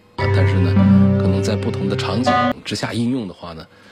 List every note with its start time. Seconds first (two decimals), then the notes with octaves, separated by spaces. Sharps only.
0.19 G2 C3 A6 B6 C#7
0.76 G3 D5
2.27 B3 C#5 D5 C6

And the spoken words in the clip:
啊。但是呢，可能在不同的场景之下应用的话呢，